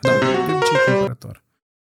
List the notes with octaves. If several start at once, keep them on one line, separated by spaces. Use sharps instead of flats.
C5
C3
F#4
F#4
A#4
C5
G3